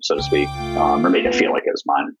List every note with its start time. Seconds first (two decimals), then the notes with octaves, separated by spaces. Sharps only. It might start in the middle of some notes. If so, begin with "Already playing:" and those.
0.18 C#2 G5 D6
0.55 A3 F4
1.25 D#2 B3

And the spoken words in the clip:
so to speak. Um, or make it feel like it was mine.